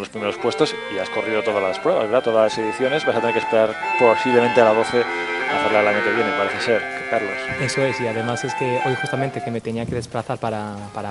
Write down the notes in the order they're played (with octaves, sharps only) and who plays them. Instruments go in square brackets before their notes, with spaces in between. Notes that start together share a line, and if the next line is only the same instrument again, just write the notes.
[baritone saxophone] A3 [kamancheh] F4
[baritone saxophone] G3
[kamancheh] A4
[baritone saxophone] A#3
[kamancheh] C5
D5
[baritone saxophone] A3 [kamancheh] E5
[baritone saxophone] G3
[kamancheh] E5
[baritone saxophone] E3
[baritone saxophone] D3 [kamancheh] G5
[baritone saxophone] C3
[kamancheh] A5
[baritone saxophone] A#2
[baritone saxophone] A2 [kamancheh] G5
[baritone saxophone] F2
[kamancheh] A5
[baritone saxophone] F2
E3
D3
E3
[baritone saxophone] G3 [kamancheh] A5
[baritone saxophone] F3
E3
G2
F2
[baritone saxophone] E2 [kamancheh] G5
[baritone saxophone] F2
[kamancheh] G5
[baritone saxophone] F2
C3
[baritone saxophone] D3 [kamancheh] A5
[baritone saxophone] C3
[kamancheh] G5
[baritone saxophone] A#2
[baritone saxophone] D3 [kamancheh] F5
[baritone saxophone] C3 [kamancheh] G5
[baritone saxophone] A#2
C3
[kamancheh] F5
E5
G5
A5
[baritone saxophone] D3 [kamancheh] G5
[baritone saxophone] E3
[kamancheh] A5
[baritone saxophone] F3
[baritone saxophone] E3 [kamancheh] G5
[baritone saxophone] D3
[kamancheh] F5
[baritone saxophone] C3